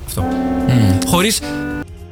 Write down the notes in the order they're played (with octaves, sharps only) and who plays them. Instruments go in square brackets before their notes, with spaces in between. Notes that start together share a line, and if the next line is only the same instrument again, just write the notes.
[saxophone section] F#2 D3 A3 C4
D3 G3 B3 D4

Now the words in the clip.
Αυτό. Μμ. Χωρίς